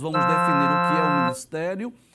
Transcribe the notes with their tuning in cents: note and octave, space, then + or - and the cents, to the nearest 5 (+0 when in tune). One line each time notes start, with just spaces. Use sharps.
F3 +0 E6 +0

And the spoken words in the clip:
vamos definir o que é o ministério,